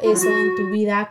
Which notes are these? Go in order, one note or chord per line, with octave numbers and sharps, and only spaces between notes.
F4
F#3
F#4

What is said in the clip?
eso en tu vida